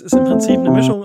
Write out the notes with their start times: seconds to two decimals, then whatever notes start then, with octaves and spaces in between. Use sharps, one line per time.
0.12 C4
0.30 A3
0.49 C4
0.67 C3